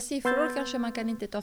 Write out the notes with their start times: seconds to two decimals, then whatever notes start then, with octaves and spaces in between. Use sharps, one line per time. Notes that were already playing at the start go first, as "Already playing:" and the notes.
0.25 B3 C6 E6 G6 A6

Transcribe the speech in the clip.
siffror kanske man kan inte ta